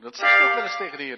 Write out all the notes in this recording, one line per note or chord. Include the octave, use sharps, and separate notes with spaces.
A#3 G4 D5 F5